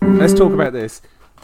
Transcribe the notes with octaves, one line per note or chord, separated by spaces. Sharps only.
G3